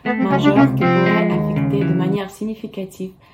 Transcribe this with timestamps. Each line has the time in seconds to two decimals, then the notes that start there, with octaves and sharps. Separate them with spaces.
0.06 A3 B3
0.19 C4
0.31 C#2 C#4
0.44 D4
0.56 C3 C#4
0.81 F3 C4
1.06 G#3
1.31 D#2
1.56 C#3
1.81 E3